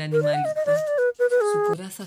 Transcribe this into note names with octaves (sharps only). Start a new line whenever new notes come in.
A#4
D5
F#5
D#5
D#5
D5
D#5
D5
B4
B4
B4
G#4